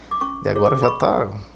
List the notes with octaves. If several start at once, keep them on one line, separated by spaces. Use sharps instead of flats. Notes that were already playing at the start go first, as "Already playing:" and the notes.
D6
C#4 C#6
G#4 C#5
D6
B5
C#6